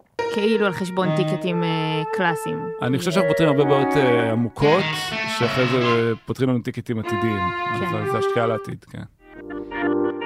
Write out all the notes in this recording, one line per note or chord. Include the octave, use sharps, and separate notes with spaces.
A#4
D#3
A4
A#4 C#5 E5
C#4 D#4 F#4
G#3 F#4
D#3
F#4
A3
C#3 E5
E4 C6
F4
G4